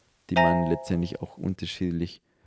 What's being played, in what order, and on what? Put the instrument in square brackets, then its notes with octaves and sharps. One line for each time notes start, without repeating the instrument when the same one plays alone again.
[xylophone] C5 E5 G#5 A#5 A#6